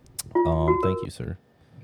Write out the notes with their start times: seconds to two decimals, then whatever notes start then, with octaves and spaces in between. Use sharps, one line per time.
0.35 F4
0.68 F#4
0.83 A#4